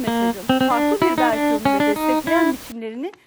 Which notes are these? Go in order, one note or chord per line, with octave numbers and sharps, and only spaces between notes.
A#3
C4
C4
D4
E4
D#4
D4
C#4
D4
D#4
E4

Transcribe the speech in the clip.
mesajın farklı bir versiyonu ve destekleyen biçimlerini